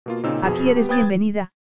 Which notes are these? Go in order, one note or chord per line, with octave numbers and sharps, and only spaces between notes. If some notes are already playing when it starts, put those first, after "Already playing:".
B2 A#3 F4
A#2 C#3 C4 D#4 E6
F2 B2 G#4
B3 G4
B4 C5 G5 D#6 G#6 A6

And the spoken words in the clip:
Aquí eres bienvenida,